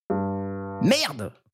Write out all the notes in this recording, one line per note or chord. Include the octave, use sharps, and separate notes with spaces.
G2